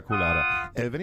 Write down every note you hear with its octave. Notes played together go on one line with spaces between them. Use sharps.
F4 F#5 D#6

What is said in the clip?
Colada. Äh, wenn